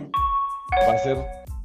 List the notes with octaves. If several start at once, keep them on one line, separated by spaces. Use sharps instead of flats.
C#6
C#5 F#5